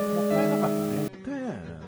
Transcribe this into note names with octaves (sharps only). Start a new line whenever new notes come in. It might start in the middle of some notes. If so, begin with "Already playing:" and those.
Already playing: G#3 D5
D#3 E5